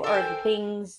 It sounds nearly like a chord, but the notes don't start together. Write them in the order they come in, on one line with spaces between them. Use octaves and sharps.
A4 A#4 G#5 G5 C5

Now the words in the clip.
are the things